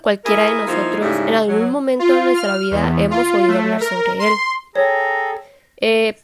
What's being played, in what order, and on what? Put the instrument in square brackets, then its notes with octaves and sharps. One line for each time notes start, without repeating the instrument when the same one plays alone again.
[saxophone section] E4 G#4 A#4
F3 A#3 D#4 E4 G#4
G#2 C#3 G3 A3 E4
F#3
[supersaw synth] F4
F6
E2
F4
A3
A#4
C6
[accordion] G#4 A4 [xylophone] C#5 [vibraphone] G5 [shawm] A#5